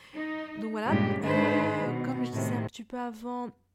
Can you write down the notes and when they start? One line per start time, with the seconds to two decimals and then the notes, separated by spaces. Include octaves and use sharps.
0.15 D#4
0.85 G2 A#2 C#3 G#3 G4
1.21 G#2 D#3 G#3 D4 B4 C5
1.82 B2
2.33 A2 C3 D#3